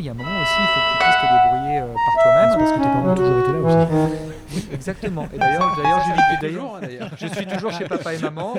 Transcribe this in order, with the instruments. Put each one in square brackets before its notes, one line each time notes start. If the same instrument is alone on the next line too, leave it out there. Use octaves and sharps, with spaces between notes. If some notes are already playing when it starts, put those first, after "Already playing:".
[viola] E5 B5
[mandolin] F#5
[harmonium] A#5
E5
D#4
C#4
F#3
F#4
E3
D#3
[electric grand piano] G5
C#6
G#5
G5